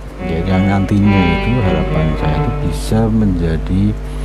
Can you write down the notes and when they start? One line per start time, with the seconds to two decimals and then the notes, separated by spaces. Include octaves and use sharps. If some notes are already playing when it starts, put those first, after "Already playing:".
0.19 F#3
0.47 F#3
1.04 G3
1.61 F#3
1.88 D#3
2.17 D3